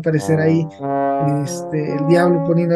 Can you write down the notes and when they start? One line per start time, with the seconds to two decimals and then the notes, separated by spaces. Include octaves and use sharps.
0.18 G2
0.80 C#3
1.45 F3
1.86 C#4